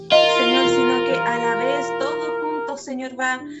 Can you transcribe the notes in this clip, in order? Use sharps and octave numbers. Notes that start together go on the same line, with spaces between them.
F4 A#4 D#5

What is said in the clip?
Señor, sino que a la vez todos juntos, Señor, va